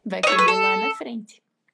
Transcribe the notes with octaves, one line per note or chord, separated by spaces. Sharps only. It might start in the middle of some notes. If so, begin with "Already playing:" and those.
D#5
A3 D#4 C#5
G#4
B4
A4